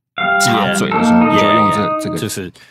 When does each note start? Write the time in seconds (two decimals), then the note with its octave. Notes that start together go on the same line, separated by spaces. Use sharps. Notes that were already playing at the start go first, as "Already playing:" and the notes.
0.18 G3 F5
0.92 A#3 D#4 A4
1.21 D#4 D#5